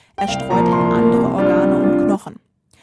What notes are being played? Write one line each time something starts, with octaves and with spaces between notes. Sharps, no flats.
G5
C2 F5
A#2 F3 A#3 A#5
C2 C6
A#2 F3 A#3
C3
G3 D4 F4
C3
G3 D4 F4